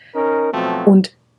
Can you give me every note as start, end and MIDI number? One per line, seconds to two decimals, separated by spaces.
0.15 0.50 61
0.15 0.50 63
0.15 0.50 70
0.53 0.90 47
0.53 0.90 53
0.53 0.90 54
0.53 0.90 57
0.53 0.90 60